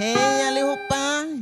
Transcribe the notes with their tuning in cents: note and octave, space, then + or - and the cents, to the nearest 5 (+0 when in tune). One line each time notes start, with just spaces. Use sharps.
G#4 -40